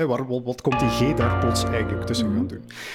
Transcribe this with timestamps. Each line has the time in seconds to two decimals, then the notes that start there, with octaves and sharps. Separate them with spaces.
0.72 A#1 A#2 F3 D5 G#5
1.21 F#2 D5 F5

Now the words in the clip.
Eh, waar, wat, komt die G daar plots eigenlijk tussen gaan mhm. doen?